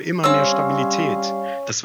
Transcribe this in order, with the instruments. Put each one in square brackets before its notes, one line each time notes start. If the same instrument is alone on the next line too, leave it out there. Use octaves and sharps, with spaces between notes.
[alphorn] G3 [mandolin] C4 E6 [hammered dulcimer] C#4 C#5 [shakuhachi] F5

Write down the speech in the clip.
immer mehr Stabilität. Das